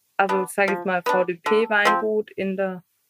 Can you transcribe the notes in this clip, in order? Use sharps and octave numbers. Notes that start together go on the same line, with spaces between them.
B3 D4
F3
B3 D4
D3
F3 C4